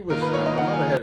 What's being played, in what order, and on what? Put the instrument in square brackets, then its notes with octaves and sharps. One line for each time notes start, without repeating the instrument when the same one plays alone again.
[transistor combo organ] D#3 A#3 F4 [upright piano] A#4
[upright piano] B4
C#5
D#5
F#5
G#5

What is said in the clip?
was uh, my mother had